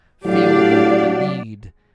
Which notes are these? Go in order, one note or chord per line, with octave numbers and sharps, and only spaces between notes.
A2 F#3 D4 G4 D5 F5